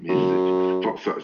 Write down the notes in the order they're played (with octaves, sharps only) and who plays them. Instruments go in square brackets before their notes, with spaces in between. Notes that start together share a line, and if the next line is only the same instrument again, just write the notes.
[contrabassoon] F#2